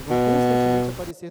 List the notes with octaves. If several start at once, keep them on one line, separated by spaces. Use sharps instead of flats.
B2